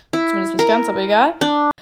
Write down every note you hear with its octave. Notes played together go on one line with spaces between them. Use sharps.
E4
A#4
D4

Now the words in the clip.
Zumindest nicht ganz, aber egal.